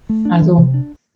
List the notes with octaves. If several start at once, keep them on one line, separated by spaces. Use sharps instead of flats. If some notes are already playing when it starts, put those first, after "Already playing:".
A3
D4
E3
C3
D4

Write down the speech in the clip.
Also